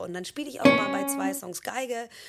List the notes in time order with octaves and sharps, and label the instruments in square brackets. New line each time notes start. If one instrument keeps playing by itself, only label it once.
[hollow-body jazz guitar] C#4